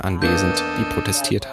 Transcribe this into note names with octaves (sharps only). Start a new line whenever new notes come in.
E2 A#3 B3 D4 A4 D#5 G6